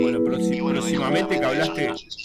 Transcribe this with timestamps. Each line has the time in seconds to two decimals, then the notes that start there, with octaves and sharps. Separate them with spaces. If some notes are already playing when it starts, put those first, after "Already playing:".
Already playing: B3 E4 G#4 B4
0.24 F#3 A3 E4 B4
1.06 E4 G#4 D5 F#5